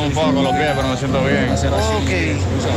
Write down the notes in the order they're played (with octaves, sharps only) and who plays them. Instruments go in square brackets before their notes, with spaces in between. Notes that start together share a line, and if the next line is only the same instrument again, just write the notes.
[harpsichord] F2
F#4
G5
D5
A1
C#2
C#3
G5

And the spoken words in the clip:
un poco los pies, pero me siento bien. Ok.